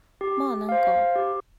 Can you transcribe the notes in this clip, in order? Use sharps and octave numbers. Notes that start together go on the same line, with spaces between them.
G4
C5 F5
G4